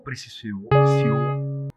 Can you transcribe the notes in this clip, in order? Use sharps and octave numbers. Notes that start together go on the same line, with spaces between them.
C#3 G#4 D5